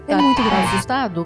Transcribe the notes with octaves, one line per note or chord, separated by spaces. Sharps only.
B4
G2 B2
A#3 C#4
A#2